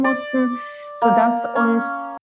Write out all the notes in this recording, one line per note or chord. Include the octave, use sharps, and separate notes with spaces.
D5
A#3
C#4